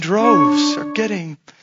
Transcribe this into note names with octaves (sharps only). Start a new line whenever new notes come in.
C#4
D4 C#5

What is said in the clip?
droves are getting